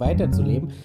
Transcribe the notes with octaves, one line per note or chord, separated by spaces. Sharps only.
E2
G2
C3
F#2
C#3